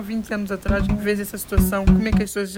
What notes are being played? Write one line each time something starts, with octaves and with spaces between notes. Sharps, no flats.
G#3
F#3
G#3
F#3
F#3
F#3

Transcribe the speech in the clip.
20 anos atrás, vês essa situação, como é que as pessoas